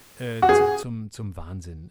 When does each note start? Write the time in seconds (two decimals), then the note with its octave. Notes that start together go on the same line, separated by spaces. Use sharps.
0.42 F#4
0.49 G#4